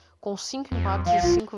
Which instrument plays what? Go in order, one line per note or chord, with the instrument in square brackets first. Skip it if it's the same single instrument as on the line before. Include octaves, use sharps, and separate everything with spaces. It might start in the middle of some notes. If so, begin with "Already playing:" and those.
[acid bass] F2
[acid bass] F3 [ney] F5
[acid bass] B1 [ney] F4